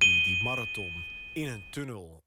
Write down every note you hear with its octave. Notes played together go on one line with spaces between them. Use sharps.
D#7 G7